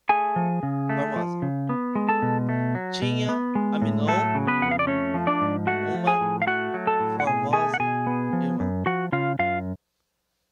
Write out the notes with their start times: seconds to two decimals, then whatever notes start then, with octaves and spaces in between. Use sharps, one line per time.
0.09 A3 G#4 G#5
0.36 F3
0.63 C#3
0.89 A3
1.16 F3
1.42 C#3
1.69 B3
1.95 G#3
2.09 A4 A5
2.22 B2
2.49 A3
2.75 F#3
3.02 B2
3.29 B3
3.55 G#3
3.82 A2
4.07 F#3 A3 A4
4.35 C#3
4.47 B3 B4
4.61 F2 F#5
4.71 F5
4.79 D5
4.87 A3 C#4 C#5
5.14 F3
5.27 D4 D5
5.41 G#2
5.67 A3 F#4 F#5
5.94 F3
6.07 G#4 G#5
6.21 A2
6.42 F5
6.47 A3 F#4 F#5
6.74 F#3
6.87 A4 A5
7.00 A2
7.20 F#5
7.27 B2 G#4 G#5
7.53 A3 G#4 G#5
7.74 F#5
7.80 B2 G#4 G#5
8.07 B3
8.33 F3
8.60 F#2
8.86 F3 F#4 F#5
9.12 C#3 F4 F5
9.39 F#2 F4 F5